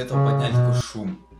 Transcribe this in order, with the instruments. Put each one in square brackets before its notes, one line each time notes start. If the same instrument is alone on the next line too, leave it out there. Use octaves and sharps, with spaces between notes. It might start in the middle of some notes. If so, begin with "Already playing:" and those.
[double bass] C#3
B2